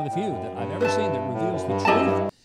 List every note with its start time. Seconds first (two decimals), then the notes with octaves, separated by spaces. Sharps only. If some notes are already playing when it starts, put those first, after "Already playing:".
Already playing: D#5 G5
0.10 A2
0.28 F#2
0.55 G2
0.81 B4 E5 A5
1.33 A2
1.50 F#2
1.68 G2
1.85 F#2 E4 G4 D#5 A5
2.03 G2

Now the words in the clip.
of the few that I've ever seen that reveals the truth